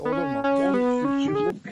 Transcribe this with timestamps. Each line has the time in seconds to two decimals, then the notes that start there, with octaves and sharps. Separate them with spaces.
0.05 B3
0.12 C#4
0.44 C#4
0.74 B3
1.05 C#4
1.28 G4
1.35 G#4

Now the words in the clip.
olur mu? 13 yıllık